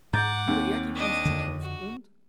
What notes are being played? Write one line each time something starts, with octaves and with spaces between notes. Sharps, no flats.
G#2 F#5 A#5 D6 G6 A6
D#2 C4
D4 D#5
F2 D3
F#4